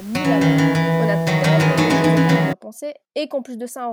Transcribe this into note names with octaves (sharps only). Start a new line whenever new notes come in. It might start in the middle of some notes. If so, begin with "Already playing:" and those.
F#3
E3 C#4
D#3
E3
E3
D#3 F#3
D#3 F#3
E3 G#3
F#3 A3 D#4
E3 G#3 C#4
E3 D#4
E3 C#4
D#3 F#3 C#4